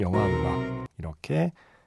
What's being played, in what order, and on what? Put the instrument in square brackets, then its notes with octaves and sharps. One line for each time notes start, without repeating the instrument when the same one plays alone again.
[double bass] B1 [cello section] C3 C4 [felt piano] F#3 [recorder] A#4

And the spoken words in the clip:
영화 음악 이렇게